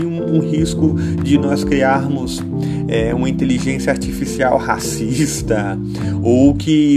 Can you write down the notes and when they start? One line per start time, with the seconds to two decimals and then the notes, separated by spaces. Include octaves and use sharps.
0.17 E3 A#3 F4 A4 C5
0.76 F2 E3 A3 D4 F4
1.35 G3 D4 F4 A4
1.93 F3 C4 E4
2.51 C3 E3 A3 D4
3.10 E2 E3 G3 C4 E4
3.67 G3 C4 F4 A#4
4.26 A2 F3 A#3 F4 A4
4.84 D3 A3 E4 G4 A#4
5.42 A#2 G3 D4 F4
6.00 G2 F3 A3 D4